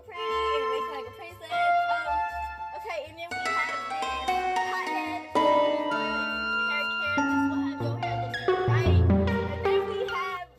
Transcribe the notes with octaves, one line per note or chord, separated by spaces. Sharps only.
A4 C6
F5
A5
F#5
E5
C#5
G5
C5
F#4
A#5
D#4
D4 D#4 B5
A3 F6
C#4 A5
A#2
F5
G#6
F#4
A#2
F2
G3
A#4
G4
F6